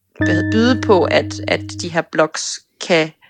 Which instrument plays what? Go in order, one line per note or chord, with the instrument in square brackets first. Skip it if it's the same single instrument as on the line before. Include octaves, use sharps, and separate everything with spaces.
[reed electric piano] G2 D#4 A6